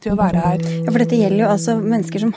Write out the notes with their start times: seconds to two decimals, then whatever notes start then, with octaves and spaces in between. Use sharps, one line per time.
0.09 G3
0.21 F#3
0.33 F3
0.45 E3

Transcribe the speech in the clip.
til å være her. Ja, for Dette gjelder jo altså mennesker som